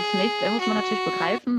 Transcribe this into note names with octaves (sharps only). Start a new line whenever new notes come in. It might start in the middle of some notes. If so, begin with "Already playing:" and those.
Already playing: G#4
F#4